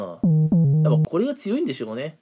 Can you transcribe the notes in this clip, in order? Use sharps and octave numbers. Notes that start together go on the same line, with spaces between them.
E3
D#3
E3
C#3
D#3